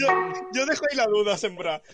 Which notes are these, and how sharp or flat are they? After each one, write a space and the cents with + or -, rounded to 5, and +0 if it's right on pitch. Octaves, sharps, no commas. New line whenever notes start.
F#4 +0 A#4 -35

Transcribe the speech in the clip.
Yo, yo dejo ahí la duda sembrada.